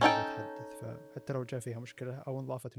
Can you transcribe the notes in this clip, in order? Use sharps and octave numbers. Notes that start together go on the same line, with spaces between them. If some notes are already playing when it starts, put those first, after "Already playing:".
C#4 D#4 A4 G5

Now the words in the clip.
هي راضيه تحدث فحتى لو جاء فيها مشكلة أو انضافت